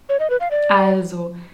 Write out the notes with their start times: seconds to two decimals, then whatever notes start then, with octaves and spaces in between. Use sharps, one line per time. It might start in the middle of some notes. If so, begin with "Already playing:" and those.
0.09 C#5
0.20 D#5
0.30 B4
0.40 F5
0.51 D5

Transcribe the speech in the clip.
Also,